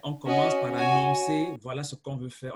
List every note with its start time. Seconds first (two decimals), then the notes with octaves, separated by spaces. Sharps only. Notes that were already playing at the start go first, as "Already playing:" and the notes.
0.26 C#4 F#4 D#5
0.77 F#4 C#5 G#5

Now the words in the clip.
On commence par annoncer, voilà ce qu'on veut faire.